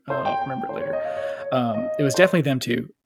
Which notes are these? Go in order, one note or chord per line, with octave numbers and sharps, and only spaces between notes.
C5
G5
G5
C5
C#5
D#5
F5
C#5
C#5
F5
D#5
C#5
C5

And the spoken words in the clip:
Uh, I'll remember it later. Um, it was definitely them two.